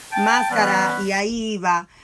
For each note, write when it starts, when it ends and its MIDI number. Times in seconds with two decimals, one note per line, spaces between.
0.12 0.47 79
0.12 0.47 81
0.50 0.98 52
0.50 0.98 55
0.50 0.98 59
0.50 0.98 61
0.50 0.98 71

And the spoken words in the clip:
máscara y ahí va,